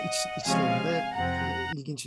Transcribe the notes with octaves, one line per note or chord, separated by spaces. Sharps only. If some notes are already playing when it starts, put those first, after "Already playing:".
Already playing: D#5 F#5
C3 F3 G#3 C#4 F5 G#5
F2 C3 F3 C4 F#5 A#5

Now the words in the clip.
iç, içlerinde e, ilginç